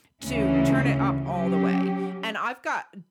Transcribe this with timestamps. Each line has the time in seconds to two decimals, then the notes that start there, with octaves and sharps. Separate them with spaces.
0.22 D2 C#3 E3 A3 C#4
1.23 F#3 C#4 G4